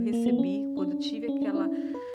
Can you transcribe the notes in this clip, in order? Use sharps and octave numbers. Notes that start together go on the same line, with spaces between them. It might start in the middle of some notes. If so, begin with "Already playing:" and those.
Already playing: A#3
A#3
B3
C#4
D4
C#4
D4
E4
B4